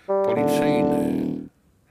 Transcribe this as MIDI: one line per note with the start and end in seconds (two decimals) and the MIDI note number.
0.09 0.32 55
0.36 1.46 27
0.36 1.13 50